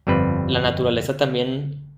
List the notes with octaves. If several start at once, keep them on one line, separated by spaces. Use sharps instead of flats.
G1 F2 G3 C4 B4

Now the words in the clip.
la naturaleza también,